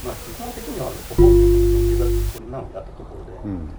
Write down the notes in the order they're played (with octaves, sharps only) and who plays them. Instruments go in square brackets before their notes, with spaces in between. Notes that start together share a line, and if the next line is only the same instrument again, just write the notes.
[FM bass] G1 [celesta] F4